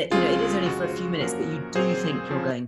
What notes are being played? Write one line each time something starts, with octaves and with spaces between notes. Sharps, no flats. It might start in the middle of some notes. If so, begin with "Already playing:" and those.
C#2 C#3 G#3 C4 F4 G#4
F2 C#3 G#3 F#4
F4
F#2 F3 A#3 C#4 F#4 A#4
A#2 F#3 C4 G#4 C5
C#3 F3 C4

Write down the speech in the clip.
it, you know it is only for a few minutes but you do think you're going